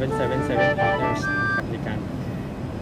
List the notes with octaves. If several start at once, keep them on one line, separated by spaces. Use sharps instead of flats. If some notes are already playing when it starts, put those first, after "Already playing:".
A4
D4
A4 D5 G5
A4 D5 G5
D6
B5
D4 E5 A5
D4 D6 G6